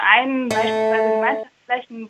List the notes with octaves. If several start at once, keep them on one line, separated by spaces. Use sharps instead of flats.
A3